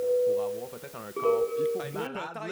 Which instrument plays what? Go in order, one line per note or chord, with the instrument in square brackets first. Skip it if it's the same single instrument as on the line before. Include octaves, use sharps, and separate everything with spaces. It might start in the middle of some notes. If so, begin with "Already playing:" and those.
Already playing: [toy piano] B4
G#4
A#4